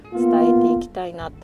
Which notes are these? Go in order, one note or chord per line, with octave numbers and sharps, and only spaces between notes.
A#3 B3 F4